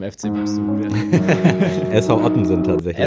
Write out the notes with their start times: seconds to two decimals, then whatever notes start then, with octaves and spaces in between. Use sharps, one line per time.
0.23 G#2
0.68 C#4
1.15 F#2
1.60 F#2
2.06 D#4
2.52 F#3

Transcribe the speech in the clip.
beim FC Buxtehude. SV Ottensen tatsächlich.